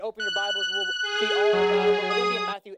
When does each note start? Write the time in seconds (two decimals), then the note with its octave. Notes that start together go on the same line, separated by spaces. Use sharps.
0.20 F#6
1.02 G#4
1.53 F#3
2.10 D#6